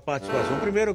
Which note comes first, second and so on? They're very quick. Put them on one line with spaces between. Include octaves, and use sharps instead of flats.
G2 A3 A#2 E2